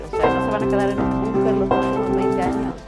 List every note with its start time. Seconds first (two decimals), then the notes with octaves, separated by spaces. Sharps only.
0.13 A4
0.23 C2 C5
0.60 C3 G3
0.98 C2
1.34 C3 G3
1.71 C2 C5
1.96 A4
2.08 C3 G3
2.20 A4
2.45 C2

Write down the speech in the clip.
O sea, no se van a quedar en un búnker los próximos 20 años.